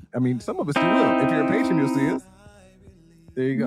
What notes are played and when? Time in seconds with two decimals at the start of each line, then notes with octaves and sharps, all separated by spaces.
0.76 C4 D#4 E4